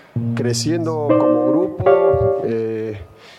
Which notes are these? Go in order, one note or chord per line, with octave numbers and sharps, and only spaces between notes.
A#2
D#4 C5 D5
G4 C#5 D5 F5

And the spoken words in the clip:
creciendo como grupo eh,